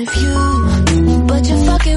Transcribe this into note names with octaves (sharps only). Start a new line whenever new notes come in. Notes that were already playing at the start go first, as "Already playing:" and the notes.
F#6
C#6
F#1
E3
B3
G2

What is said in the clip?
of view. But you're fucking